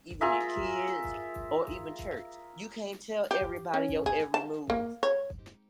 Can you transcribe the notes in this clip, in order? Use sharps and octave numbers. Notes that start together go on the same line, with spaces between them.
F4 G#4 A#4 E5
G4
C#4
G#4
A5
A#3
C#5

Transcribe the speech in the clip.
even your kids, or even church. You can't tell everybody your every move.